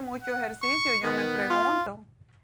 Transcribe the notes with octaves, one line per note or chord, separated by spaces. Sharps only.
F#5
C#6
D#3 B3
F4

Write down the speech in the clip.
mucho ejercicio, yo me pregunto,